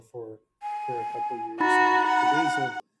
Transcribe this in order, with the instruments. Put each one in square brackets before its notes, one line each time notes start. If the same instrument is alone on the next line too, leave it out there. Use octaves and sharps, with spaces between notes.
[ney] G#5
[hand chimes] D#4 B5 A6 [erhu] F#4 [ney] A#5
[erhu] F#5